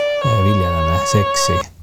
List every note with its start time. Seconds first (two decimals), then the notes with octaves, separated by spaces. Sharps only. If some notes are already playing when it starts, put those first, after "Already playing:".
Already playing: D5
0.24 C#5